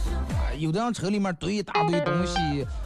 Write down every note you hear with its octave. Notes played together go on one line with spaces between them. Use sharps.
G#4
D4
F3
G5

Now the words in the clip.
有的人车里面堆一大堆东西